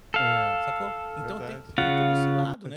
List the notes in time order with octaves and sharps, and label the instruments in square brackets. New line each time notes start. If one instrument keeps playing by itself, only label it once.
[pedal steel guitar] A4 F5
C#3 F4 F#5